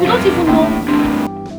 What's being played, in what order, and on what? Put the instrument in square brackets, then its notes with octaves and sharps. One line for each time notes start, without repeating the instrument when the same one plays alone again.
[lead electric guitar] C3 F3
[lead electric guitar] A2 [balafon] A#3 C#4 D4
[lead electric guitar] A2 C3 [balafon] D4